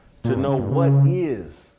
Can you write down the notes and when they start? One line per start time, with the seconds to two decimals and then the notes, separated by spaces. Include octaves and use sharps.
0.25 A#2
0.36 G2
0.48 C#3
0.60 G2
0.71 C#3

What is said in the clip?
to know what is